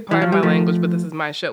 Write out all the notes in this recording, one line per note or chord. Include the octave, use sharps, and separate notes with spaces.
E3
F3
G3
F3 A3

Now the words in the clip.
pardon my language, but this is my show.